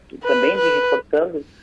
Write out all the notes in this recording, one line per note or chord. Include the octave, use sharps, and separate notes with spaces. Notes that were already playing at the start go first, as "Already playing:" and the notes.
B4
B4